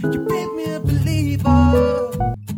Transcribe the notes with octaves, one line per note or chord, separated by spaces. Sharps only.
D#3 C4 E4 G#4 F#6
A4 C6
C#2 G2 C#3
E2 D3 B3 G#5 A#5 C#6
B4 D5 D6
G1 A#2 F#5